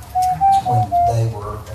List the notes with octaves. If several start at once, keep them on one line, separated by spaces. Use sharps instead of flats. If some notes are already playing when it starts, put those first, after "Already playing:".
F#5
G5
F#5
F5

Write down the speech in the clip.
when they were